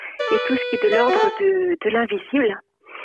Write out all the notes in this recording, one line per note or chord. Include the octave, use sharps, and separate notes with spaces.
B4 D5
A4
B4
E5
F#4
A4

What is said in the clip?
et tout ce qui est de l'ordre de, de l'invisible.